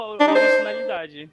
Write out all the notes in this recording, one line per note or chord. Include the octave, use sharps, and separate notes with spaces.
D4
D#4
C5